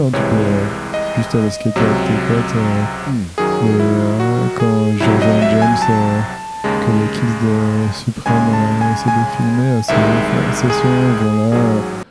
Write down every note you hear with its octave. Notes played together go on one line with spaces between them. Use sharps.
C2 C3 E3 G#3 C#5
D#5
C#2 C3 F#3
F#2 D#3 F#3 G#4
E4
F#4
G#4
C2 C3 F#3 E4
D#5
E5
G#5
A5
D#2 C#3 G#3
D#2 C#3 G#3 G#5
A5
G#5
G#5
C2 C3 D#3 G#3 E5
G#4
A1 G#2 F#3 G#4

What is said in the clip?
hein. Tu peux euh, juste aller skater avec tes potes. euh, Hmm. Les, euh, quand je rejoins James, euh, que les kids de Supreme euh, essaient de filmer, ils font la session, ils vont là.